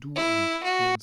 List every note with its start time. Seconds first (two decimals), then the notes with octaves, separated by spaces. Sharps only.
0.15 E4
0.63 F#4